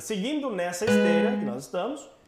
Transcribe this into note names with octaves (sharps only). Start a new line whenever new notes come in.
G#3 B4